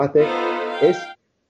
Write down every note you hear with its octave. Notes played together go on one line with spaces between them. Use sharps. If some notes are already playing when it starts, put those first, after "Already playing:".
B3 D#4 F4 A4 B4 C5
F5 G5